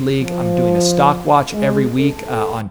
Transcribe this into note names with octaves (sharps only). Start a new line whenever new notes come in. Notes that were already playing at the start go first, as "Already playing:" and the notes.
F3
G#3
A4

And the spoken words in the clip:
League. I'm doing a stock watch every week uh, on